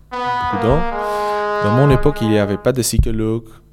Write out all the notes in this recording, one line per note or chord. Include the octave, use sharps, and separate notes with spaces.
B3
A#3
G#3
G#3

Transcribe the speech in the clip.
beaucoup d'ans, dans mon époque, il n'y avait pas de psychologue,